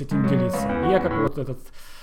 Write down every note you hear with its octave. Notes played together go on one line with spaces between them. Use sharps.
G#2
F#3
C#5
C#2
E2
F#4
E2
A2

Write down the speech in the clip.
этим делиться. И я как вот этот